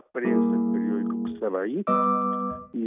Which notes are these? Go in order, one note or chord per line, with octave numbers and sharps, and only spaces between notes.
G3 A#3 E4 G#4
G3 B3 B4 D#5 D6 E6